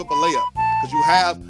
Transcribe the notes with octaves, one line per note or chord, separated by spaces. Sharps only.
B5
B5
A5
A#5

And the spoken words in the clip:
up a layup because you have